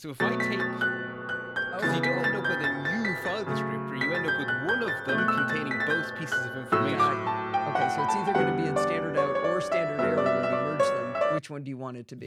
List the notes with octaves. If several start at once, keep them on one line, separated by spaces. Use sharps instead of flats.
B2 F#3 A3 A6
B6
A6
F#6
F#6
G6
C#3 E3 B3 A6
B6
A6
G6
A6
A6
B6
A6
C#3 F#3 A3
B6
A6
G6
F#6
G6
A6
B2 A3 G6
F#6
E6
F#6
A6
B6
A6
G6
F#6
A2 F#3 A3 E6
D6
A5
G5
F#5
G5
B5
A5
G5
E2 D3 G3 B3 F#5
D5
C#5
C#5
D5
E5
G2 F#3 B3 E5
D5
E5
E5
D5
C#5
E5
D5